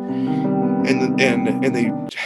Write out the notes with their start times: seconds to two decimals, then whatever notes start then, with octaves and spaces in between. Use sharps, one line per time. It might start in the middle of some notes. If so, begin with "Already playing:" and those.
Already playing: G3 B3
0.08 C3
0.27 D#3
0.44 G3
0.62 B3
0.80 C3
0.96 D#3
1.14 G3
1.31 B3
1.49 C3
1.67 D#3
1.84 D4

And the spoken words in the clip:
and and and they